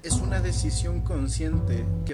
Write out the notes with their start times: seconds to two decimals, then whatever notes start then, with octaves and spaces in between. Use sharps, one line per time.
0.10 A#1 F2 G#2 B3
1.53 G1 F#2 E3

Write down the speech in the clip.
es una decisión consciente que